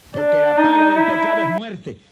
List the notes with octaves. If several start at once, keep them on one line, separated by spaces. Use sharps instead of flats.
D4
D#4
E4